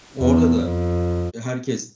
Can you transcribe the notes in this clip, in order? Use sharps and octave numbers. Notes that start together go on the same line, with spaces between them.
E2
F2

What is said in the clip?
Orada da herkes